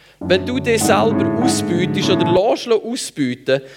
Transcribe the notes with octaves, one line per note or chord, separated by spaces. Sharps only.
F#2 D4
F#3
D3
A3
G#2 D4
D3
A2 D3
A3
G#2 D4
A3
D3
F#3
A2 D4
B2 A3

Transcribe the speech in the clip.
Wenn du dich selber ausbeutest oder lässt ausbeuten,